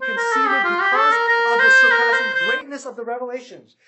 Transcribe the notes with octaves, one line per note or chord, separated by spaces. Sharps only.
C5
A#4
A4
G4
F4
G4
A4
A#4
A#4
C5
A#4
C5
C5